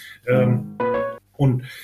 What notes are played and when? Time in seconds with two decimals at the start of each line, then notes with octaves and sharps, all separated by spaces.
0.32 G#2 D#3
0.80 A#2 B4
0.94 C#5